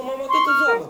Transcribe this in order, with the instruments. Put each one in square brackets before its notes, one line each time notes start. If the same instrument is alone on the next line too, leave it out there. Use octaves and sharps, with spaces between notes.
[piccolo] C6 [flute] C#6
[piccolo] F6
[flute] A#4